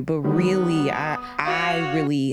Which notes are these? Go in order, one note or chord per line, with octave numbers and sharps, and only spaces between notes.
D#3 F#3 G3 B3
D#6
F#4 C#5 F5 D6